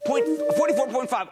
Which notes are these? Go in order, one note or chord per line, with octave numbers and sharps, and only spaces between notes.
D5
A#4
D#4
D5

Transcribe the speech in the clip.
44.5.